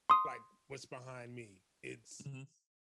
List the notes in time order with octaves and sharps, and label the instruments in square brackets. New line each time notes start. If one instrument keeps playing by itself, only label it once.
[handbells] C6 D#6